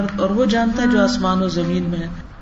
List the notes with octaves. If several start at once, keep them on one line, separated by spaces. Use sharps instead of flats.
B3
C4